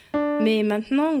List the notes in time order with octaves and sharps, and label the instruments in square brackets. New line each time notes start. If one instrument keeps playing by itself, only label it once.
[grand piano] D4